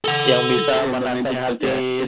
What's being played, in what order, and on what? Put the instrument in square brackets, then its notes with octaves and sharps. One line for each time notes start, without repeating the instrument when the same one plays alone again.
[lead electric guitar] A4 F#5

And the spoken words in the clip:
yang bisa lamain menasehati ya.